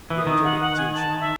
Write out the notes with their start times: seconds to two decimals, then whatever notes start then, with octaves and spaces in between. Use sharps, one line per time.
0.10 E3
0.18 D#6
0.27 D#3
0.43 F#5
0.61 F#5
0.77 G#5
0.95 A5
1.20 E5